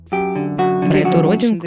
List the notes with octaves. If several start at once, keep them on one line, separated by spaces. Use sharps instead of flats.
F#2 G4
D3
F#2 F#4
D3
F#2 F#4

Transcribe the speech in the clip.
Про я эту ему очень родинку?